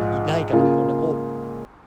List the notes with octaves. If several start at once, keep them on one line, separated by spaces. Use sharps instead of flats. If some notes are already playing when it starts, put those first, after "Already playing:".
Already playing: A#1 G#2 G#3 F4 G#4
C#3 A#3 F4 G#4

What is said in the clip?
ないかなんかをねこう